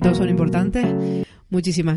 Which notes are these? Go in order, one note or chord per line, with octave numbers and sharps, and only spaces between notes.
E2 B2 F#3 A#3
C#3 F#3 A3